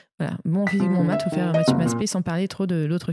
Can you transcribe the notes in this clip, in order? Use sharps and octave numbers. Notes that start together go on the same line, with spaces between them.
B6
F3
D3
E5
D#3
D#5
F#1
A#2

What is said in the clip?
voilà, bon physique, bon maths, faut faire maths sup, maths sans parler trop de l'autre